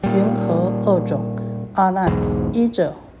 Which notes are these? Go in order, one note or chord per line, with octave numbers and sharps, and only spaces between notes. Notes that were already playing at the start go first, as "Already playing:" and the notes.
A#2 G3
B1 E2 G#2